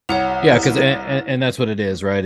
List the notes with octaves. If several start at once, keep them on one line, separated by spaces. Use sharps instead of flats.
C2 C#5 F#5 F7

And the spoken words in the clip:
Yeah, because and, and that's what it is, right?